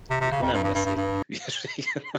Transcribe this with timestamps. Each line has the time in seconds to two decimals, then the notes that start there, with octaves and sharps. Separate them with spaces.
0.10 C3
0.21 C3
0.32 C#3
0.42 F2
0.53 G2
0.64 G2
0.75 G2
0.85 G2
0.96 G2